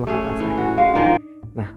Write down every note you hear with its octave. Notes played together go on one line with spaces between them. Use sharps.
A3 C#4 G#4
E3
F#4
G#3 F5
D#3 F3 A#3